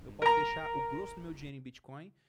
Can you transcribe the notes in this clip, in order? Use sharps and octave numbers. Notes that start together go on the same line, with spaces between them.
A#4 A#5